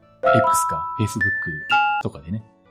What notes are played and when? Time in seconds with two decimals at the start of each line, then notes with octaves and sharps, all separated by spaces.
0.23 C5 E5 F5 E6 F6
0.44 B5 E6
1.21 A6
1.70 G#5 F6 E7 F7